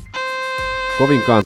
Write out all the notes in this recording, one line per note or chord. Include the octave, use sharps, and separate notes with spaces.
C5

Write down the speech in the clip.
kovinkaan